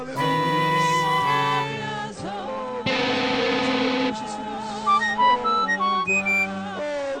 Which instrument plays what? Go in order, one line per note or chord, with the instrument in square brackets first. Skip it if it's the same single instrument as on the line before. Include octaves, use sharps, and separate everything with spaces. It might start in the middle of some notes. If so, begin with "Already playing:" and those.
[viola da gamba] D#3 B4 [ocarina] B5
[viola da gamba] C#3 A4
[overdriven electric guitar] B3 C4
[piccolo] D6
A#6
B5
E6
A#6
C#6
D#7
D7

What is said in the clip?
aleluia. Oh, glória a Deus, aleluia, Jesus. Oh, oh